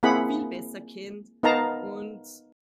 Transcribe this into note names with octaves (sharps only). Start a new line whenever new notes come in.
A#3 C4 E4 G#4 F#5 B5
B3 D#4 A#4 F5 A5 A#5